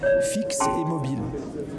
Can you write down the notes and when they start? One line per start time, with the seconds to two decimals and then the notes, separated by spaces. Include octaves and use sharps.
0.03 C#5 D5
0.60 C#4 G#4 G5 A5 C6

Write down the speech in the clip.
fixes et mobiles.